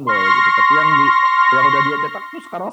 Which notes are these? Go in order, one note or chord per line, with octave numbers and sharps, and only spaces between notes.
C6 C#6 F6 A#6